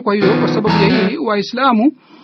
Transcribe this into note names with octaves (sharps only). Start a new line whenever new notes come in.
D#3 F3 B3
E2 E3 A4 A#5
F#3 A3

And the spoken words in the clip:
Kwa hiyo kwa sababu ya hii waislamu